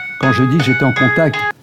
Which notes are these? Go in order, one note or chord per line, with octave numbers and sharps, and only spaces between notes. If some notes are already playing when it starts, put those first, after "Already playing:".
Already playing: F#5
G#4
F#5
G#4
G#4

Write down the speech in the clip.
quand je dis j'étais en contact